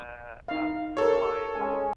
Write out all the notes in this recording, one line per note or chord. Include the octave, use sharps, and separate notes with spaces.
D#4 F5
G4 A4 A#4 C#5
G#3 C#4 G#5